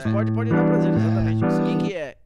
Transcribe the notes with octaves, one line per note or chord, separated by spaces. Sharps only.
A2
E3 G3 B3 D4
A2
E3 G3 B3 D4